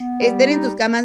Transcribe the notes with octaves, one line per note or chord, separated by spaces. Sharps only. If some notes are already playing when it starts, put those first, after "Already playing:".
Already playing: B3
G3
D#4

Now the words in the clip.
estén en sus camas.